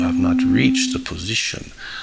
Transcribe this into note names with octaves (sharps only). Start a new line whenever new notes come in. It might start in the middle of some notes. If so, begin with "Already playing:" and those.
Already playing: C4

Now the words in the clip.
have not reached the position